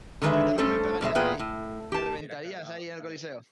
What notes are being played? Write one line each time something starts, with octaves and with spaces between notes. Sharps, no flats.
D3 D#3 G#3 G#4 B4 E5
G2 A3 C#4 A4 C5
G2 B2 G#3 E5
A#2 B3 F4 G#4 B4 G5
A2
G4 A5